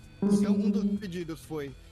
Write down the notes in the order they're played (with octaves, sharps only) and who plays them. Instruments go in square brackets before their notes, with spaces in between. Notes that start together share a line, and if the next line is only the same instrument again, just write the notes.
[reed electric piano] G3 G#3